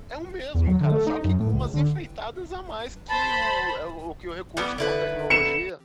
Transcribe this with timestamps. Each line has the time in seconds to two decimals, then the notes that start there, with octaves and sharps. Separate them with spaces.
0.54 E2
0.67 F#3
0.81 D3
0.92 A3
1.07 D#4
1.24 F#2
1.40 A2
1.54 C#2
1.74 D3
3.08 C5 A5 B5
4.57 E3 G3 B3
4.78 D3 E4 B4
5.30 C#7 E7